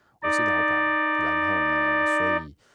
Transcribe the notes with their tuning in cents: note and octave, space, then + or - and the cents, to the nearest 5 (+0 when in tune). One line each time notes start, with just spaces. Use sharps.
D#4 +0 D5 +10